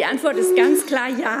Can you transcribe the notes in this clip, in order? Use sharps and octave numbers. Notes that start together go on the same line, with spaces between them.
F#4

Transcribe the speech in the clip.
Die Antwort ist ganz klar ja.